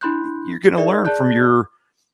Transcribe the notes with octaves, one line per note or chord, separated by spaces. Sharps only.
D4 E4 B5 C6 F#6 G6
D#4 G#4 A#4 D5 E5
G#4 D5 A5 F#6 G6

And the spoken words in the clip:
you're going to learn from your